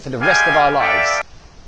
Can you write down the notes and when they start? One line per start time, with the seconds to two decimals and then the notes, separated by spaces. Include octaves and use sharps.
0.21 G3 G#3 G4 F5 G5 G#5
0.79 B3 A4 D5 E5 F5 G5